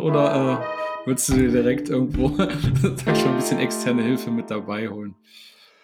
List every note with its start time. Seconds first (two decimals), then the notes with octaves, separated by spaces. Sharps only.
0.08 D#3 A3 E4 G#4 A#4
0.21 A#5
0.47 B4
0.60 D#5
1.31 D3
2.14 D4
2.64 C3
3.07 A3 D#4 F4 G4